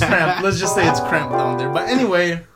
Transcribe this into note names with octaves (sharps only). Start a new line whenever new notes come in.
G3 G#3 D#6
B3 C#4 D5 G#5
F4 G4 A4 D5